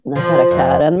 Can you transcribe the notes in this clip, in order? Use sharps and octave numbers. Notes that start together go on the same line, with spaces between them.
F3
F2